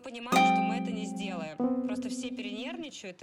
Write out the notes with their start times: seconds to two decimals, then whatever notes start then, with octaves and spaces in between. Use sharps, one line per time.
0.32 F#3 G#3 C4 G5 D#6
1.60 B3 C4